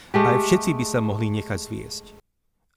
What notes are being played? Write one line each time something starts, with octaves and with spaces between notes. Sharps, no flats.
G#3 A3 G4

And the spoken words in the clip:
Aj všetci by sa mohli nechať zviesť.